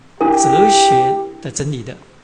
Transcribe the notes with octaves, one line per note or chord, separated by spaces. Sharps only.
D4 E4 G4 A#4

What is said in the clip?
哲学的真理的，